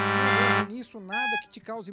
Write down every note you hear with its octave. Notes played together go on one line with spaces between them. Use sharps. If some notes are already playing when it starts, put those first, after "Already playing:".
Already playing: G#2 G3
F5
G#5